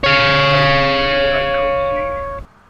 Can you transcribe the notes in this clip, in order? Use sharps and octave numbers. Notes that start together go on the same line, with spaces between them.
C#5 F5